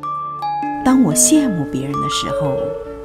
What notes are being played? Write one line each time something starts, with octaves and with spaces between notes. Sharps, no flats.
D6
G#5
D4
B3
D#5
D4
D6
F6
C#5
A#4